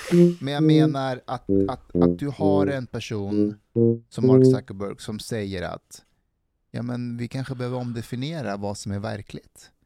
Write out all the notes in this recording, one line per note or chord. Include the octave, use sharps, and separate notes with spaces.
F3
D#3
G2
F2
G2
G#2
A#2
C3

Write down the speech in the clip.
men jag menar att, att, att du har en person som Mark Zuckerberg som säger att ja, men vi kanske behöver omdefiniera vad som är verkligt.